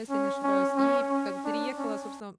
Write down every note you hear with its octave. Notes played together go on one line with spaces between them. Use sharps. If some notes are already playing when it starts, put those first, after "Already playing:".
C#4
C#4
C#4
C#4
D4
C#4